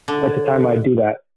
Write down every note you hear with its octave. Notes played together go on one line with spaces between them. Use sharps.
D3